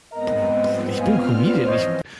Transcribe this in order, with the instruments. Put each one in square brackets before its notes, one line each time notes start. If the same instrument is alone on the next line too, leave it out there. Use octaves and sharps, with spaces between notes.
[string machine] G#2 B3 C4 [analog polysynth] A#4 A#5 [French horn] D#5
[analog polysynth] F3 G3
[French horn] B3 [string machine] C4 F4 F6 [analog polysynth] D#5 F5 G#5
[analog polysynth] A#3 B3 D4 [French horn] D5
[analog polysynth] G#2 [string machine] E3 F3 [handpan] C5 C#5 D#5